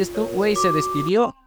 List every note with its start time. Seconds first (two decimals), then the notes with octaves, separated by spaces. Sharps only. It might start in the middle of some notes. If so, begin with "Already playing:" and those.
Already playing: F4
0.15 A#4 C#5
0.55 F#4 D6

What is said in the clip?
esto, güey, se despidió.